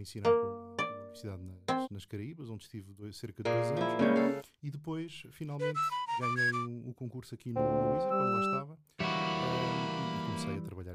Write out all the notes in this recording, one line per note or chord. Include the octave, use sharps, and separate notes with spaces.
A#3
D5
C4
A#2 A#3 G#4
F3 E4
C#3 G3 G#3 A#3 C#4 G4
A4 F5
B4
E6
B5
A#5
D6
G#6
D6
D2 C4
G3 E6
E3 G3 A#3 E4 F#4 C#5 B5